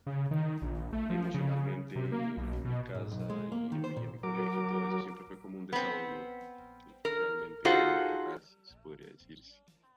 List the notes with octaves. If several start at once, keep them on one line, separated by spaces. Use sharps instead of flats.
C#3
D#3
A#1
A3
F3
C#3
C3
A#3
B1
B2
G#2
B1
G#3
A#3
D#3
C5
A#2
F#3 A#4 D6
B3 C4
A#4
D#4 F4 F#4 G#4 A4 C5